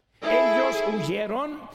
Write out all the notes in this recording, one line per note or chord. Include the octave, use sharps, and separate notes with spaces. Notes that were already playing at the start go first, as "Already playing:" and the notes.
E4 G#4 A4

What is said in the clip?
Ellos huyeron